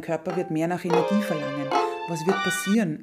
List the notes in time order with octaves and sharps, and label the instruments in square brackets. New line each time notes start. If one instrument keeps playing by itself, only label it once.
[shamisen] G4
[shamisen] G#4 A#4 [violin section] C5 D5
[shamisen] F4 G#4 A4 [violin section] A5
[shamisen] G4 [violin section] D6 F#6 A#6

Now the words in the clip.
Körper wird mehr nach Energie verlangen. Was wird passieren?